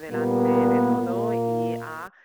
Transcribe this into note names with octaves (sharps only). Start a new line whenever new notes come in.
A#2 G3 A#3 B3
A#2 A#3